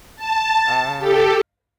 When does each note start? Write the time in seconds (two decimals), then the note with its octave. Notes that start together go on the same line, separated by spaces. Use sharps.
0.16 A5
0.99 G4 A4